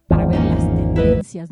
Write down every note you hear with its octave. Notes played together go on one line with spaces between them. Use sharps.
G#1 E2 F3
A#3 C#4 D#4
E4 B4 D#5